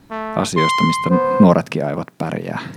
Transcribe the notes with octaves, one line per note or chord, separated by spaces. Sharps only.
A3
C6
B3 C5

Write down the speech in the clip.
asioista, mistä nuoretkin aivot pärjää.